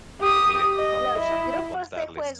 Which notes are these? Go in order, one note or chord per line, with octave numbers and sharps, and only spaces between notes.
G4 D#6
D#5
E4